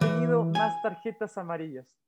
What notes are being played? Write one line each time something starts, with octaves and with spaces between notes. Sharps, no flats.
E3
G#5